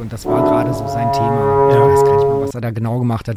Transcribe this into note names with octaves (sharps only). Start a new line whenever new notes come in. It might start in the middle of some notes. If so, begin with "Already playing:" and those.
G#1 D3 F#3 D4 E4
C#3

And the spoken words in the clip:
Und das war gerade so sein Thema. Ich Ja. weiß gar nicht mehr, was er da genau gemacht hat.